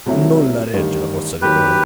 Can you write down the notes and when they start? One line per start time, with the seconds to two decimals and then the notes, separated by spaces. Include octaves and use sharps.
0.06 C2 C3 F#3 A3 E4
0.74 A1 G2 D#3 G3
1.42 D#2 D#3 F#3 G4 B4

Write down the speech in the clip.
non la regge la forza di Conor.